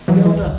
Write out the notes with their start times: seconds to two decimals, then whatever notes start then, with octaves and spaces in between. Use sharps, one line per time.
0.08 E3 F#3
0.26 E3